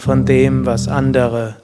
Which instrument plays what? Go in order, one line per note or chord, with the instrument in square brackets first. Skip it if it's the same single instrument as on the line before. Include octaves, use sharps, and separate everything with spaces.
[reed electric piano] E2 B2 G3